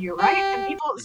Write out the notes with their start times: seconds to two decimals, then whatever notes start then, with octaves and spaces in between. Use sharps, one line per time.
0.19 G4